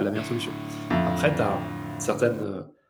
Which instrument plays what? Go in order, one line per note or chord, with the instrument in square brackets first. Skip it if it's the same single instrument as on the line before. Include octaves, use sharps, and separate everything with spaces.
[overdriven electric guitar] A2 D3
[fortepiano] F2 E5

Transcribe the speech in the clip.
la, meilleure solution. Après, tu as certaines